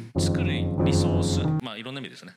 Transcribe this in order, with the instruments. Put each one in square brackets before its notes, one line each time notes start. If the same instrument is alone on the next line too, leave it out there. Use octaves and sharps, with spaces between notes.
[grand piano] F#1 F2 D#3
F#1 F2 D#3
D#3